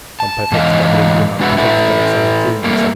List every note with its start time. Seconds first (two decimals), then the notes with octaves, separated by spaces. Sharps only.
0.20 A5
0.52 G#2 E3 D#5 F5
1.39 G#3 D4 F#4 B4 E5 F#5
1.58 E4 A4 B4 E5
2.64 G3 A3 A#3